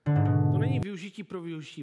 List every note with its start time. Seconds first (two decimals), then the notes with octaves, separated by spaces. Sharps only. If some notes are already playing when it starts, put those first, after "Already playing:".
0.06 D3
0.16 G#2
0.25 B2